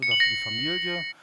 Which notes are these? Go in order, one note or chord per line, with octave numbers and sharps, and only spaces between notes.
C#7
F#7
A#6